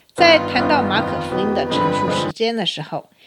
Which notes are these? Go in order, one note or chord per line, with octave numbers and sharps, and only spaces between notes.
G1 G2 D#3 B3 F4
G1 G2 D#3 B3 F4
F2 D#3 B3 F4
F2 D#3 B3 G4
G2 D3 F3 G#3 C4 B4
D3 F3 G#3 C4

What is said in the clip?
在谈到马可福音的陈述时间的时候，